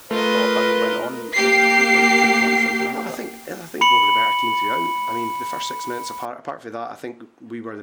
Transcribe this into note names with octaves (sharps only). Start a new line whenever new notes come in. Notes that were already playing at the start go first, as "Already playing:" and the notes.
A3 F4 A#4 B4 D#5
A#3 G4 C7
B5 C#7 F#7